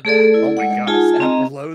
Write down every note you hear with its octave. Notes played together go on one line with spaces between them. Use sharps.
A3 G#4 A4 D5
E4
G#3 F#5
D#4 F4 G#4 G#5 A5
C4 D#5 A#5